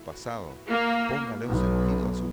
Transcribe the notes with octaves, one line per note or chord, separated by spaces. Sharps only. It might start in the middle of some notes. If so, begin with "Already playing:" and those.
A#3
B1